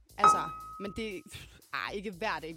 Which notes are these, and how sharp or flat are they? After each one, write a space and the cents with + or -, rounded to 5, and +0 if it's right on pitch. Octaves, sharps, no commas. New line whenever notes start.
D#6 +35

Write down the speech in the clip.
Altså, men det... Ej, ikke hver dag.